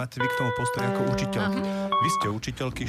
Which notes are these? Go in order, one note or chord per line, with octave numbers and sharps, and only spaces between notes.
B4
G3
C#6